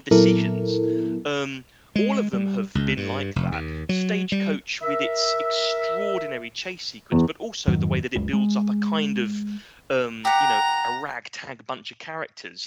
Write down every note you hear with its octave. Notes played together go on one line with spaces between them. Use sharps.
A#2 F#3 B3 E4 A4 A#4
G#3
G3
C#2
G2
F1
D#2
F#3
G3
A#4 E5
E2
F2 G#2 D#3 F#3
F#1 C#2
G#3
G4 F#5 A#5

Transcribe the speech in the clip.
decisions. Um, all of them have been like that. Stagecoach with its extraordinary chase sequence, but also the way that it builds up a kind of, um, you know, a ragtag bunch of characters.